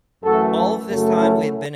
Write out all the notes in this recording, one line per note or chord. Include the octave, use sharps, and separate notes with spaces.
F#2 E3 A3 F#4 A4
F#2 C#3 F#3 A3
C#4 E4